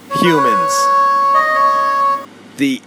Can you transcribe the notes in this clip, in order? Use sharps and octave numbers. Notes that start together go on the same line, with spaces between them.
C#5
B4
C#5
D#5
C#5